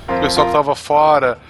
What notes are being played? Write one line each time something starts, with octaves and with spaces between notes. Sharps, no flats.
F2 F3 C4 F4 A#4
F4 A#4